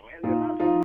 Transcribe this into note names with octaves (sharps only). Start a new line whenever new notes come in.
A#2 D#4 F4
F3 D#4 F4